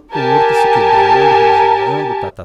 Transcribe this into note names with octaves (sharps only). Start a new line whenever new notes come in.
G4 A#4 G#5 A5